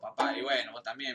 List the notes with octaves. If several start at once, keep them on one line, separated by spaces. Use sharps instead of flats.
C#4 D4 E4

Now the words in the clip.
papá. Y bueno, vos también,